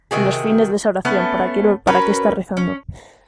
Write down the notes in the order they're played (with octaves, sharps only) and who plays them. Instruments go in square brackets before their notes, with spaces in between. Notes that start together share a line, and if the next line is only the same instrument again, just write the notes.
[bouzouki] C3 D#3 F#4 G#4
A3 B3 C#4
C#4 F#4 A#4 B4
C#4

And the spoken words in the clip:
en los fines de esa oración. ¿Para qué, para qué estás rezando?